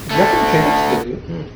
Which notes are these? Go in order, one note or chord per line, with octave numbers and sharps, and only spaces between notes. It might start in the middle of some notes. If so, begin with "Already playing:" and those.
D3 A3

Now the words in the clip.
逆に怪我してる？